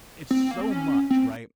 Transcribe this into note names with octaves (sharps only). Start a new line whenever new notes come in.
C4
A#3
C4
C#4
C4